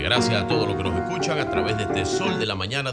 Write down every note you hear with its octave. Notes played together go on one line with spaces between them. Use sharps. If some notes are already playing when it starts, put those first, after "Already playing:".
Already playing: D#3 F#4
F#3 A#3 F4
D#3 F#4
F#4
F#3 A#3
F4
F#4
D3 G4
E4
F4
F#3 A3 F#4
D3 G4
F#4
F#3 A3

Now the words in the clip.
Gracias a todos los que nos escuchan a través de este Sol de la Mañana